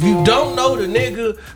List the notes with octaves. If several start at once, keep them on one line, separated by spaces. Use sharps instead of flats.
F3 F5